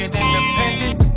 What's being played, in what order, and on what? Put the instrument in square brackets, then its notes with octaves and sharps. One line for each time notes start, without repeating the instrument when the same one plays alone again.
[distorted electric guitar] C4 [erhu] C6